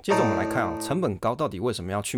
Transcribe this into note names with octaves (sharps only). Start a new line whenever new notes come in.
A2 D#4 D5 A#5